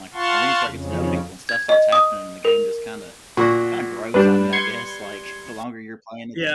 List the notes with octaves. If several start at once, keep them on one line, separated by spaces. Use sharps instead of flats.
F4 F5 F#5 A5 C6 C#6
F2 C#3
G#6
D#5
D#6
A#4
A#2 F#4
G2 G3 D4 B4
C6 G#6 C#7